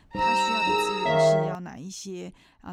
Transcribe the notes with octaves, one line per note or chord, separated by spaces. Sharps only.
G3 D#4 C5 A#5 E6
D#4 G#4 A#4
D#3 C#5 E5 F5